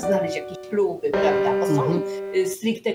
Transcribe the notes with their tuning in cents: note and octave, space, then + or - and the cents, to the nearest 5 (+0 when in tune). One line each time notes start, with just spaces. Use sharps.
F#4 +0 D5 +0 F#5 +0
G3 +0 C5 +0 D#5 -45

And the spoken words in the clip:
znaleźć jakieś kluby, prawda? Bo są y, stricte